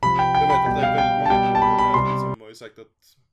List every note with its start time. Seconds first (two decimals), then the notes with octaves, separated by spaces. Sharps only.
0.02 C3 F3 B5
0.19 G5
0.35 G5
0.50 B5
0.66 B2 G3 G5
0.83 F5
0.98 G5
1.26 A5
1.30 B2 G3 G5
1.55 A5
1.62 B5
1.79 B5
1.94 C3 G3 C6